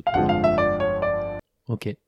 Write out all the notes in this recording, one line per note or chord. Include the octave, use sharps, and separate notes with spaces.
F5
G1 F2 D3 F3 G#3 F#5
F5
E5
D5
C#5
D5